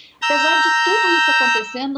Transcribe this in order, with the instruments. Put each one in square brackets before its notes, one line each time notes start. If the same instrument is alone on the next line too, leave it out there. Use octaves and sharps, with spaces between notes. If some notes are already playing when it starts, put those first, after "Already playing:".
[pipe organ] A#5 E6 G6